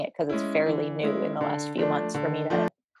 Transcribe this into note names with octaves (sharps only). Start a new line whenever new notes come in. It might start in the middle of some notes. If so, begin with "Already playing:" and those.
G#3 C#4 E4
E3
G#3 C#4 E4
D3
F3 A3 D4
D3
F3 A3 D4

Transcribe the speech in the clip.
it because it's fairly new in the last few months for me to